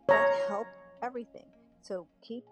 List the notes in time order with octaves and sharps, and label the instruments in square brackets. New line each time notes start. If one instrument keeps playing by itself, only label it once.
[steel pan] C#5 A#5